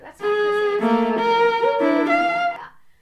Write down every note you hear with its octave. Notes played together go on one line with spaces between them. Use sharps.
G#4
A3 A#3
A#4
D4 E4
F5